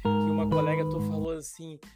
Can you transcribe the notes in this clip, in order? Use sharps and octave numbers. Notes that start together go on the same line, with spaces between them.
G#2 A#4
D#3 B4
G#2